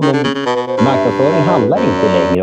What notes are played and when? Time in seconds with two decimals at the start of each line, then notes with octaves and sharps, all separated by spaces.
0.02 D#3
0.13 D3
0.24 C#3
0.35 C#3
0.45 B2 B4
0.56 B2
0.67 B2 C5
0.78 G2
0.88 E5
1.32 E5
1.46 D#5
1.61 B4
1.75 F#2 C5
1.97 D5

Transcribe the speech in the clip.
men marknadsföring handlar inte längre